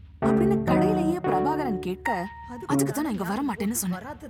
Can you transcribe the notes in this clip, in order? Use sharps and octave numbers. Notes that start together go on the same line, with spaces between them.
C#2 A3 G4
D#2 F#3 D#4 F#5
D3 F#4
A#5
C#3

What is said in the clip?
அப்படின்னு கடையிலேயே பிரபாகரன் கேட்க அதுக்கு தான் நான் இங்க வர மாட்டேன்னு சொன்னேன்.